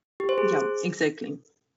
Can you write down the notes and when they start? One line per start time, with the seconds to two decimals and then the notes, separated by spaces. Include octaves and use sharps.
0.20 G4
0.29 C5
0.38 G#4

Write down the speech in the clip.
Yeah, exactly.